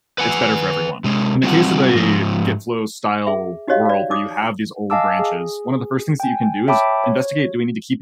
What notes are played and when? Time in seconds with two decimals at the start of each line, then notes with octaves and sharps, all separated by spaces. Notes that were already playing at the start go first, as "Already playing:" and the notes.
0.18 B4 F#5 G#5
1.04 C3 G#3
1.43 F#3 G3 C4 F4 F#5
1.93 G#2 F3
3.27 G#4 E5
3.68 D#4 F#4 G4 C#5 D#5 F5
3.85 D5 F5
4.10 D#4 D6 D#6
4.90 D#5 F5 G#5 A5 D6 E6
5.19 G#4
6.20 G5 G#5
6.67 C#5 E5 G5 A5 B5 D6
7.04 C#5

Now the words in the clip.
it's better for everyone. In the case of a GitFlow style world where you have these old branches, one of the first things that you can do is investigate do we need to keep